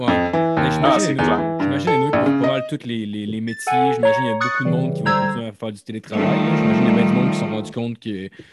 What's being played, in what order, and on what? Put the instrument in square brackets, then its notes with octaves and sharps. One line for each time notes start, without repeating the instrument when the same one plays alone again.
[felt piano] F2
E3
D#2
D#4
E2
E3
G2
A4
A#1
C#3
D#5
[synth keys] A6
A4 F#5 G#5
C#5 A#5
C#6 D#6 F#6 A6 C#7
C#3 E3 G3
D3 G3 C5 A#5 E6 G#6
[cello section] D#3 F3 G3 A3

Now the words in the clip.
Ouais. Ben, Ah, j'imagine, clair. j'imagine, anyway, pour pas mal tous les, les, les métiers, j'imagine qu'il y a beaucoup de monde qui vont continuer à faire du télétravail. là. J'imagine qu'il y a bien du monde qui se sont rendus compte que,